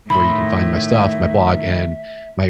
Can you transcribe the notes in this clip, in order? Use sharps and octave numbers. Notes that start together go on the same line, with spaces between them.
A2 D#3 D#5 E5 B5 C6